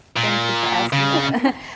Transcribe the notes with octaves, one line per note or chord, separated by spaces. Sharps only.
A#2
C#3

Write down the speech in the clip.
Thank you for asking that.